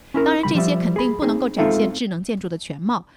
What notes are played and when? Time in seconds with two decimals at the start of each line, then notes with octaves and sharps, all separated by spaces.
0.14 C#4 E4 A#4
0.43 C#3 G3 B5
0.55 F3 G3 E5
0.96 G#4 B5
1.22 C4 D#4 G#4
1.58 G#3 C4 D#4 F4 A4 E5